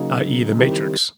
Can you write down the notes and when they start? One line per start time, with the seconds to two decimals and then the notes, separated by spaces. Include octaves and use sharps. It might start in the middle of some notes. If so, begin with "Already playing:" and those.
Already playing: C#3 F#3 A#3 D#4 G#4
0.58 D#3 G3 C4 E4 G4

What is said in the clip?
I.e., the matrix.